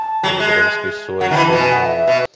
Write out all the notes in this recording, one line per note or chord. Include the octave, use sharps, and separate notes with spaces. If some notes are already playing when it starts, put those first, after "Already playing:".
Already playing: A5
F#3
G#3
F#3 F#5
D#3
E3 B5
A5
B2
G#5
F#5
E5
B2